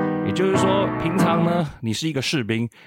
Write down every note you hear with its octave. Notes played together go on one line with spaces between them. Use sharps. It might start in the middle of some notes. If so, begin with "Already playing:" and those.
Already playing: D#3 G3 B3
C2 B2 A3 D#4 A4
A2 E3 G3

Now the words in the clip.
也就是说，平常呢你是一个士兵，